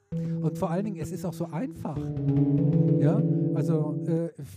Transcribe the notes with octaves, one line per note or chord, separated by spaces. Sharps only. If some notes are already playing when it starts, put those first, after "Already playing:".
E3
D3
C#3
C#3
D3
E3
E3
D3
E3